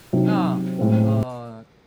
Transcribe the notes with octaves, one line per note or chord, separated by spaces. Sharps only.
C3 D#3 F#3 C4
A2 G#3 C4